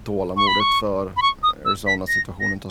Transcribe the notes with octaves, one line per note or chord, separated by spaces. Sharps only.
C#6
B5
C#6
B5
C#6
D#6
E6
B6
A#6
A#6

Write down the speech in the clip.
tålamodet för Arizonas situationen ta